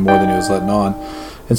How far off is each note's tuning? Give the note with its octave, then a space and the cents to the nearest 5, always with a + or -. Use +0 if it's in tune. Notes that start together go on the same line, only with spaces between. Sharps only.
D#4 +0 D5 +0 G5 +0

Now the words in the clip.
more than he was letting on. And